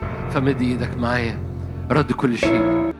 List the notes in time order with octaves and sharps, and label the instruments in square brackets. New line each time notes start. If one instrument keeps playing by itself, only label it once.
[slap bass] F1 F#2 A#2
[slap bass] A#1 [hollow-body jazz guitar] E4 C#5